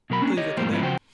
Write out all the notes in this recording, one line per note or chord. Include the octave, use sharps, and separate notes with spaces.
B2 F#3 A#4 B5
A#3 C#4 D4
G4 C#5 D#5
F2 A2 G3 A#3 G4 C5
G#2 F3 B3 C#4 E4
E2 C#3 F3 F#4 C5 G5